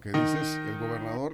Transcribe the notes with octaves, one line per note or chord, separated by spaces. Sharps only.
D#3 D#4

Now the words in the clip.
que dices. El gobernador,